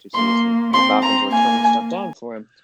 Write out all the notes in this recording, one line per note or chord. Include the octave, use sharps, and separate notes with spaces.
A#3 C6
C4 C6
A#5
A#3 G#5